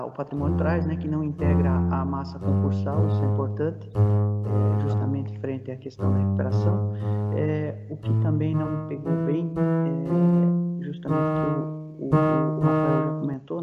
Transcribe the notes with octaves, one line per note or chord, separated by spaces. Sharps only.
F2
F2
G2
G#2
G#2
G#2
G2
G#2
G#2
A2
D#3
E3
E3
F3
D#3
D#3
D#3